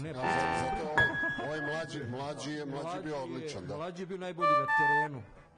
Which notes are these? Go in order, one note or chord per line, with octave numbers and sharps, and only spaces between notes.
E2 F#5 G5 A5 A#5
G#6
D5
A5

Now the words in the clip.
Ne, A priča- za, zato je pri- ovaj, ovaj mlađi, mlađi je, mlađi je bio odličan, da. Mlađi je bio najbolji na terenu.